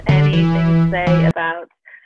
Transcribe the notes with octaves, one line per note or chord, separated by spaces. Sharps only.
D3
E3
E3